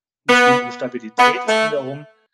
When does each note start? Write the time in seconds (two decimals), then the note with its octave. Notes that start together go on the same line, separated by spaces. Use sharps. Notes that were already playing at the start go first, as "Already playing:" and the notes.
0.28 B3
1.18 B3
1.48 A3